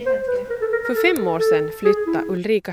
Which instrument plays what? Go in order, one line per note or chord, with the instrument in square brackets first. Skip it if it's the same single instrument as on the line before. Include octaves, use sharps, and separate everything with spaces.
[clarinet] C5
B4
A#4
A4
A#4
A#4
A4
A4
A4
G#4
E4